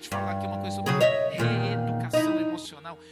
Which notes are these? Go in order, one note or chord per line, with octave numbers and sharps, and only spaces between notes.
G2
C#3 F#3 G#4
C#5 D#5 E5
E2 A#2 D#3
D#4 E4